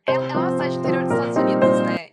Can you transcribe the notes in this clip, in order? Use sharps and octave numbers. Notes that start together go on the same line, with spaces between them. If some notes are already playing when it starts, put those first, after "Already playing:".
C3 C5
F3 C4
C3
F3 C4
A#2 A#4
G3 C4 D#4 C5
A#2 C5